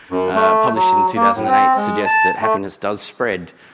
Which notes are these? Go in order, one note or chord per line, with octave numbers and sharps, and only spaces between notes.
F#2
A3
F#3
A#3
A2
C4
G#3
A5
A3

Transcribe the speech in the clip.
uh, published in 2008, suggests that happiness does spread.